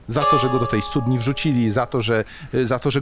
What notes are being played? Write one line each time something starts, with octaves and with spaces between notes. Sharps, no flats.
G#4 C#5 D5